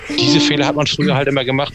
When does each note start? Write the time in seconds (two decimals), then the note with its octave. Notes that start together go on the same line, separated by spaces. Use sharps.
0.10 D4
0.18 F4
0.27 D4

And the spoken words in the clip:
diese Fehler hat man früher halt immer gemacht.